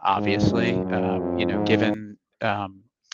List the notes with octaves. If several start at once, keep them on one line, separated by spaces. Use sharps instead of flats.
G#2
F#2
F#2
F2
G#2